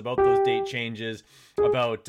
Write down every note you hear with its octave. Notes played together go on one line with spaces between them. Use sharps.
G4
G#4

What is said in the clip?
about those date changes, about